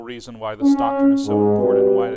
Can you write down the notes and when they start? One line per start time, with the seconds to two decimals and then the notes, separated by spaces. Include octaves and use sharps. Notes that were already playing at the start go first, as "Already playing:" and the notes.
0.62 C#4
1.25 G#2
1.58 B2 G3 C4 G4 B4